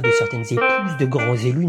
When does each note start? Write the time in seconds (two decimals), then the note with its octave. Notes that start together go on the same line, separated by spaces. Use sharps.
0.04 A#4
0.57 A#3
0.61 C4
1.18 D4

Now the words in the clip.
de certaines épouses de grands élus